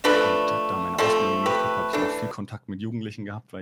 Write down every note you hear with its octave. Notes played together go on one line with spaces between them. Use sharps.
F3 A3 D4 B4 D5
F3 A3 C4 A4 C5
G4 B4
E3 A3 D4